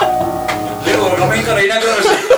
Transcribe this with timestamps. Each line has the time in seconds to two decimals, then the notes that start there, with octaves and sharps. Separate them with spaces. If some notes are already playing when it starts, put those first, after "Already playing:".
Already playing: A#1 D#5 F#5
0.20 A#1
0.52 G#2
0.85 G#2
1.17 C#2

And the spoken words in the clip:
レオは画面からいなくなるし、